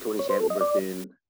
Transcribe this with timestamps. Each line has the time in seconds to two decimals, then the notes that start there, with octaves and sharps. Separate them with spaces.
0.19 C#5
0.30 C5
0.40 A4
0.50 D#5
0.61 D5